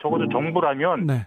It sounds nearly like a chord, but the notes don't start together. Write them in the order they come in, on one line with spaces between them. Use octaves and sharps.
A#2 G#3 D3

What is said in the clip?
적어도 정부라면 네.